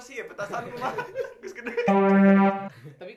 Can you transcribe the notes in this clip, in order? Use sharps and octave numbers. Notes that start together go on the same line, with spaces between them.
G3